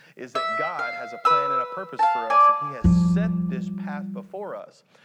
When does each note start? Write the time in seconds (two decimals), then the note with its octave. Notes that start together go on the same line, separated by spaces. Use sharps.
0.35 E5
0.79 F5
1.25 B4 E6
1.99 F5 A5
2.30 D5 G#5
2.84 F3 G3